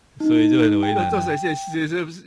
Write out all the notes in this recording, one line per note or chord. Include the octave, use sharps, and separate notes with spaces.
D#4
G5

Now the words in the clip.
所以就很为难。这是现在这